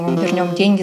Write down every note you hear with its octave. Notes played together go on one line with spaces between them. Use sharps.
C3
E3
F3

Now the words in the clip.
вам вернем деньги